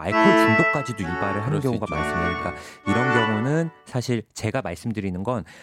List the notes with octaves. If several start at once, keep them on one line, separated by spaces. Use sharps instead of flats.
A3 E4 A4 E5
C#4 F#4 A4
D6
A3 D4 F#4 C#6
C#6
D4 F#4 A4 C#6
A5
B5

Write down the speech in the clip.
알코올 중독까지도 유발을 하는 경우가 많습니다. 그러니까 네. 이런 경우는 사실 제가 말씀드리는 건